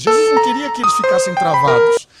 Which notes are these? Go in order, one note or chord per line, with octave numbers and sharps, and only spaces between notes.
A4
A#5
D#6
C5
G5
B5
A#4